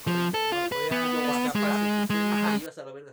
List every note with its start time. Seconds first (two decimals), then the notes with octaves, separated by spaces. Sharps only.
0.07 F3
0.34 A4
0.52 F4
0.72 B4
0.92 B3
1.55 G#3
2.10 G#3